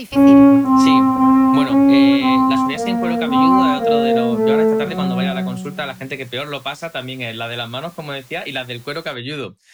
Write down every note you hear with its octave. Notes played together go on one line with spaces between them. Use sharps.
C#4
C4
C4
C#4
C4
A#3
C4
A#3
A3
F#3